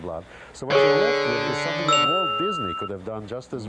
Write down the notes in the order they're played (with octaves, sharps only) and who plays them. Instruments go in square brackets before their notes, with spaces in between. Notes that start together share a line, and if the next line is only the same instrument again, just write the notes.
[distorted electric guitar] D3 [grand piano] G#4 C#5
[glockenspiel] E6 F7